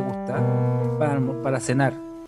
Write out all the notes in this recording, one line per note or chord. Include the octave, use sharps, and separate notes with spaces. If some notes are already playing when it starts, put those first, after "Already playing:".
Already playing: G3
B2 A#3
A#3
E4
E4